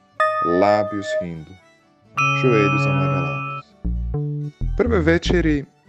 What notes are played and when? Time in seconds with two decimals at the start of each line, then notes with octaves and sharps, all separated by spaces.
0.20 D#5 A6
2.17 C#3 D6 E6 D#7
3.85 A#1
4.14 D3
4.61 E1
4.86 E2
5.26 A1